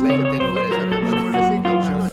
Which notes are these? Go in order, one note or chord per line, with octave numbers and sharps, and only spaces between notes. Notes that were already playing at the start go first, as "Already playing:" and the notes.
Already playing: C4
C#3 C#5
C#5
F#2 C5
C5
F#3 A#4
A4
A#3
A4
F#2 F#4
F#2 F4